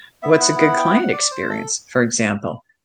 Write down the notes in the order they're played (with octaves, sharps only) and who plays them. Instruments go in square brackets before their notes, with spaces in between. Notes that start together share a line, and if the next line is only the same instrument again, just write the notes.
[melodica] B3 E4 E5
F#5
F#5
G5
F#5
D5
C5
A4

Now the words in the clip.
what's a good client experience for example